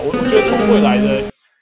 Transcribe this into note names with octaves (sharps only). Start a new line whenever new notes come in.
B3
C4
G4
A#3
G#3